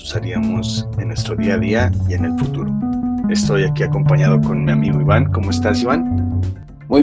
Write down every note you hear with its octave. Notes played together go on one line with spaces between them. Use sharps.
A2
A3
A2
A2
A2
A2
A3
A2
F#2
F#2
B3
C#3
G#3
B3
B3
G#3
D3
D3
D3
D3
A3
D3
A3
D3
F#2
F#2
B3
B3
B3
F#2
F#2